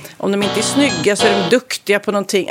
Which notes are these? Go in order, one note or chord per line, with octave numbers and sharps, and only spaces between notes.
F#2 B2 D3
G#5
A#2 G#3 C#4 F4 B4